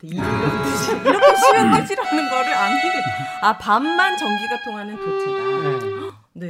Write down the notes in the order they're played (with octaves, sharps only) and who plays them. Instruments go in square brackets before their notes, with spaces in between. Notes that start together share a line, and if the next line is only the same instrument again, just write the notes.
[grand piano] D#1 A#5 [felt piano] F#2 [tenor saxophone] C#4 [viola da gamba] E4 G#4
[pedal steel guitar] G5
[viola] E5 F#5
G#5
G4